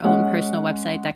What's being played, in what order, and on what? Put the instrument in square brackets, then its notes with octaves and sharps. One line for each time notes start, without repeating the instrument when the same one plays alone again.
[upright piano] G#3 C#4 F#5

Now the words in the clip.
own personal website that